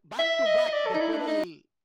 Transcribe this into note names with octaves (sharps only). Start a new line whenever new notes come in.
E5
D#5
D#5
D5
A4
D#4
E4
D4
D#4